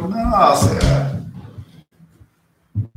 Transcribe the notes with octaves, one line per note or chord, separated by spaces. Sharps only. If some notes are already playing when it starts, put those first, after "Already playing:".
D3
C#3